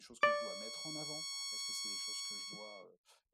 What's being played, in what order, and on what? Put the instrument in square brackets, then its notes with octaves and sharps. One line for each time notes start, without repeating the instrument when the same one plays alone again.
[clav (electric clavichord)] D5 [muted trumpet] C#6